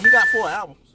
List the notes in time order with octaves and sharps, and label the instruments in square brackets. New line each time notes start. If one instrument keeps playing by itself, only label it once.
[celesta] A6